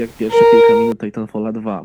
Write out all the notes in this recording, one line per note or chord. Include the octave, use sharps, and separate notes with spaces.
A#4